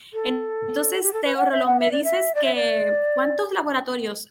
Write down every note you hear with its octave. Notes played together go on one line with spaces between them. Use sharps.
A4
G4
A4
B4
F#5
E5
F#5
E5
D5
E5
D5
E5
D5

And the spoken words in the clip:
Entonces, Teo Rolón, me dices que cuántos laboratorios